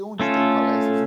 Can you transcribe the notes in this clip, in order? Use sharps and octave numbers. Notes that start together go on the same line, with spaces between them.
A3 C#4 F4 A4